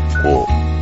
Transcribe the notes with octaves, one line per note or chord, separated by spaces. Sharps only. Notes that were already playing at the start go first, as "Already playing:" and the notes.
F#6
F#5
G#5